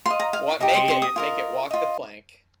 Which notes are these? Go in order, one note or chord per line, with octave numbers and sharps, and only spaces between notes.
F4 D#5 C6
A#5
F5
G4 D#5 A#5
C6
C6
D#6
F4 A#4 D#5
F4 D#5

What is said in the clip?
What? Make Hey. it. Make it walk the plank.